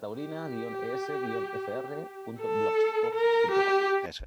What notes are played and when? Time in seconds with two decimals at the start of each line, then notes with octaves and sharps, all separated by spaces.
0.19 G4
2.41 A4
3.15 A#4
3.52 G4